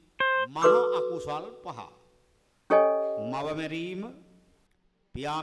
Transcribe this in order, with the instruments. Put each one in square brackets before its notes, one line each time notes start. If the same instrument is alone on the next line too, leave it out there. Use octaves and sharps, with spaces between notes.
[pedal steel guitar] C5
[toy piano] F#4 A4 B4 C6 D6 E6
C#4 G4 A4 C#5 D#5 G#5